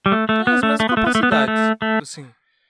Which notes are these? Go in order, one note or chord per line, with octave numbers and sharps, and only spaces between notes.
G3
A3
A3
B3
A3
A3
B3
A3
B3
A3
B3
A3
A3
A3